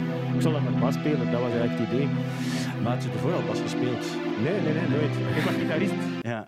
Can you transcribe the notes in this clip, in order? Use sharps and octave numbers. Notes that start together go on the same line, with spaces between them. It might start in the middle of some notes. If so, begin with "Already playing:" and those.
Already playing: C3 E3 B3
E3 B3 E4
C3 E3 B3
E3 B3 D4 F4
B2 G3 C4 E4
F3 C4 F4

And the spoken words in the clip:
Ik zal dat maar bas spelen, dat was ja. eigenlijk het idee. Maar had je ervoor al bas gespeeld? Nee, nee, nee, nee. nooit. Ik was gitarist. ja.